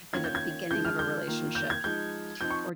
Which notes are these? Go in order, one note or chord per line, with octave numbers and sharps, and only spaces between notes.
D#3 A#3 C#4 F4 G#6
G6
G#6
C#3 F3 G#3 G6
F6
G6
D#3 A#3 F4
G6
G#6
F3 G#3 D#4 G6
F3 C4 D#4 G6
C#6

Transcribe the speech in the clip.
at the beginning of a relationship or